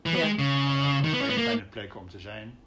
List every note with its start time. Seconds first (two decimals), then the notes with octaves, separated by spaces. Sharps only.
0.06 E3
0.15 B3
0.23 G#3
0.39 C#3
1.04 D#3
1.13 B3
1.21 C#4
1.30 B3
1.37 A#3